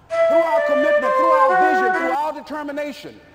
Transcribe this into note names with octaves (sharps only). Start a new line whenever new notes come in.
E5
D5
C5
F#4
E4